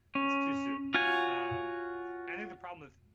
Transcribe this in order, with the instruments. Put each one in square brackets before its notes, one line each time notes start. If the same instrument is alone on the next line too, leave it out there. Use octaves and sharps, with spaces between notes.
[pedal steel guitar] C#4
F4 F#4 C#5 G#5